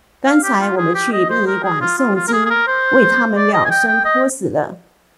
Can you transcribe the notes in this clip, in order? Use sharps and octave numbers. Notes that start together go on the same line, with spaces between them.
F5
G4
F4
G#4
G4
D#5
C5
A#4
G#4
F4
F4
F4
A#4
G#4
G#4
A#4
C5
D5
D#5
G#5
G5
G5
D#5